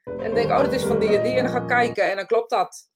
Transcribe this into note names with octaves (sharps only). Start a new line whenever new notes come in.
F1 B4
C5
D#2 D#3 G3 A#3 C5
C5
F1 B4
D#2 D#3 G3 A#3 A#4
A#2 D#5
F3 A#3 C#4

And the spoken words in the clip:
En dan denk oh, dat is van die en die. En dan ga ik kijken en dan klopt dat.